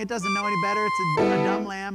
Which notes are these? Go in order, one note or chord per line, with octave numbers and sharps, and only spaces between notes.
D6
C6
G3 B3 E4 A4